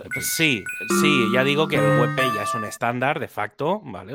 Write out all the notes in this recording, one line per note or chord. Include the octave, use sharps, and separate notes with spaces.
F#6 C7 C#7
F#6 D#7
G3 F4 D6 E6 F6
D3 D4 C5 D#6 A#6
E5 D6 A6 E7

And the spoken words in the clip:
Sí, sí, ya digo que el WebP ya es un estándar de facto, ¿vale?